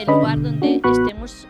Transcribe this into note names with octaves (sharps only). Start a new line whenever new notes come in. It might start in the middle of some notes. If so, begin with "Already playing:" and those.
D3 C#4 D4 B4 D#5 B5
B2 D3
A#3 C#4 D4 F#4
A1 B3 F#4 B5 C#6 F#6